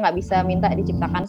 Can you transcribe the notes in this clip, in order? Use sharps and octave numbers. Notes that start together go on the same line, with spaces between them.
F1
F2 D3
F1
F2 D3
E2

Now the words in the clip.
nggak bisa minta diciptakan